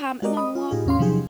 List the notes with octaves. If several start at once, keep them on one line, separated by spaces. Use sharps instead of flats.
G#3 F#4 G4 A#4 D5 D#5
D#5 B5 D#6
F4
A2 D#4 F4 G4 G#4
E2 A2 C#4 F5 C6
C3 F3 F#3 D#4 G4 G#4